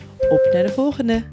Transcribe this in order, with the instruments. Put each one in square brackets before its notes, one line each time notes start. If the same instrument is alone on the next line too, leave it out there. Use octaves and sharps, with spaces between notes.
[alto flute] C5